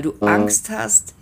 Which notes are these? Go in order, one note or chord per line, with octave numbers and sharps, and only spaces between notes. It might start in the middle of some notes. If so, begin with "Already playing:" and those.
G#2